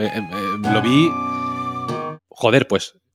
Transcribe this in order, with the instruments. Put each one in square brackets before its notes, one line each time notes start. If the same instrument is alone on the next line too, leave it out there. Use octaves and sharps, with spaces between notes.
[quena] G#5
D6
[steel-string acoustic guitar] F#2 B2 G#5 [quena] F#5
[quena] D6
[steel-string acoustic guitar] G#2 D#3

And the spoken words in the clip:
eh, eh, eh, lo vi. Joder, pues.